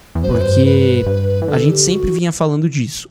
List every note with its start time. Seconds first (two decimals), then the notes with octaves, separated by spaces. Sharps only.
0.15 E2
0.23 F#2 C5
0.31 B4
0.34 F#2
0.40 G2 C5
0.65 B4
1.06 G2
1.42 E3
1.48 D3 A4
1.70 G4
1.91 F#4